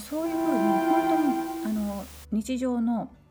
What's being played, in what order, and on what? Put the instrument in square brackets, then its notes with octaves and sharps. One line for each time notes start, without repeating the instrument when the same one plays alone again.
[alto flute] E4 [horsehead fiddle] F4 G5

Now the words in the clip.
そういうふうに本当にあの日常の